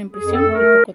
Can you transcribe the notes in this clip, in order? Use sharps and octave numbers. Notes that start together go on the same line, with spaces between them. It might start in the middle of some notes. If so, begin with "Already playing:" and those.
G#4
F2
A4
A3
A#4